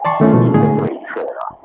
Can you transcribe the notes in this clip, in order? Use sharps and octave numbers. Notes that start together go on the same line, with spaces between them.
D5 A5 C6 C#6
D#3 A3 C#4
B2 F3 G#3
A2 D3 G#4